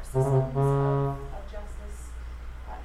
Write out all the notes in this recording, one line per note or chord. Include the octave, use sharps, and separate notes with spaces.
C3
C#3
C3
C#3